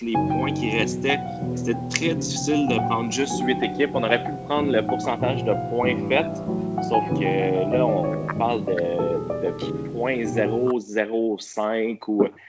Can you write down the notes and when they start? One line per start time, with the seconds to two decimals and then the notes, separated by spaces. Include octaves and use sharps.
0.14 F#1 F#2 D#3 G#5
0.30 G5
0.78 E2 B2 F#3
1.09 F#5
1.25 F5
1.41 E1 E2 B2
1.73 G5
2.05 F1 D#2 C#3 F3
2.36 G5
2.51 F5
2.68 A#1 A#2 F#3 F#5
2.78 F#5
2.83 G5
3.30 D#2 D3 F#3 G#5
3.40 G5
3.51 G5
3.62 F#5
3.94 C2 C3 F3 F5
4.09 F#5
4.26 F#5
4.56 A#1 G#2 F3
4.89 F#5
5.20 C2 A#2 F3
5.52 F5
5.82 A1 G2 E3
6.14 E5
6.46 A1 A2 F#3
6.78 F#5
6.94 G#5
7.09 D#2 C#3 E3
7.25 G5
7.41 F#5
7.57 E5
7.72 G#1 G#2 D#3 G3 D#5
7.89 D5
8.03 C#5
8.35 A1 G2 D3
8.67 D5
8.83 A#4
8.99 E2 B2 G3 A4
9.14 G#4
9.30 D5
9.46 A4
9.61 D#2 C#3 E3 G3 G#4
10.24 B1 A#2 G3 G4
10.35 F#4
10.46 G#4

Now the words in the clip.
les points qui restaient. c'était très difficile de prendre juste huit équipes. On aurait pu prendre le pourcentage de points faits, sauf que là, on parle de, de 0.005 ou